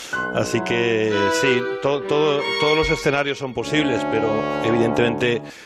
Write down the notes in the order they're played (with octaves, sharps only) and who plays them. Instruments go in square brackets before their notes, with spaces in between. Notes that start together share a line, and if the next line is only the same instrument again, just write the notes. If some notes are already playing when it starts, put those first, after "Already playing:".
[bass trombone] B1 [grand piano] C6 F#6
[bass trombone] F#3 [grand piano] E4
[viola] E4 B4
G4
G3 E4
A#4 C#6
[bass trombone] D2 [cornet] C#4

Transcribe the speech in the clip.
Así que sí, todos los escenarios son posibles, pero evidentemente